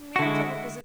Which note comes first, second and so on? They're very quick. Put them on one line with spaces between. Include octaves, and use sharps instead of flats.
F#4 D3 E4 G#3